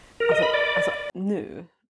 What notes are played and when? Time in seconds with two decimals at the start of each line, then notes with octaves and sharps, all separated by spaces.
0.20 A#4
0.31 D#5
0.42 B5
0.54 D5